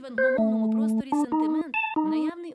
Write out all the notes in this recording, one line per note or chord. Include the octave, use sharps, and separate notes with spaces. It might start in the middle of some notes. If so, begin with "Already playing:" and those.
C5
A3
D4
D#4
A5
D#4